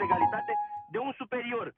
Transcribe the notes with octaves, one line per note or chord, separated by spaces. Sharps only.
B5
A#5
G#5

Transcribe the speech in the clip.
legalitate de un superior.